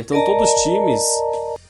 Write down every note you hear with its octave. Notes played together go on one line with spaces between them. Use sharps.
A#4 D5 D#5 A5 A#5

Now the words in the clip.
Então todos os times